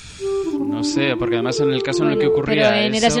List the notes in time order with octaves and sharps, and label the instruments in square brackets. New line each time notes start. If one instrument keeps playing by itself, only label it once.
[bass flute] G4
E4
D4
C#4
D4
E4
F4
G4
A#4
A4
G4
F4
A4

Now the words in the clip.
No sé, porque además en el caso en el que ocurría pero en eso- Érase